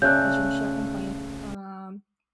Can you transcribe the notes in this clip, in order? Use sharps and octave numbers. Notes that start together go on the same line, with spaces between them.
C#3 A3 D5 F#6 G6